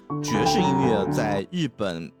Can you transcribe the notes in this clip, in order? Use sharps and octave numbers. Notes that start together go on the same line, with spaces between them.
D3 C#6
B5
D2
G5
F#3
A#5
D2
D3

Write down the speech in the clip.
爵士音乐在日本。